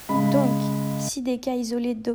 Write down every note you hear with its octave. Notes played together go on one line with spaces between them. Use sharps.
C#3 G#3 B5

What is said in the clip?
Donc, si des cas isolés